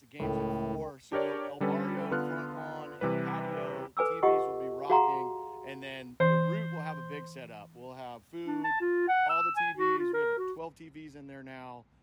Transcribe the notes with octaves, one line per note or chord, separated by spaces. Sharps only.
C#2 A2 A3 A#4 G5
D4 G4 A#4 C#5 D5
D3 G3 C#4 A4 B4
D3 B3 F4 F6 F#6
C3 E3 G3 B4
A4 B4 G#5 D6 E6
F4 G4 D#5 F#5 C#6
F#4 G#4 F5 F#5 A#5 C6
E3 C5
D4
A5
F4
F#5
E6
G#5
F#4
F4
A#4
F#4